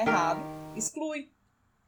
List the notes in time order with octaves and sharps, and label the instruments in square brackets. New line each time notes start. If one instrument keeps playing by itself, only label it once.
[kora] D#3 G4 A#4